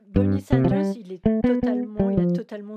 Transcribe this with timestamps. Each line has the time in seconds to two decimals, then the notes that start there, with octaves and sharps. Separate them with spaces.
0.16 G2
0.52 C3
0.64 F3
0.71 G3
1.26 A3
1.44 B3
1.63 B3
1.99 G3
2.17 F3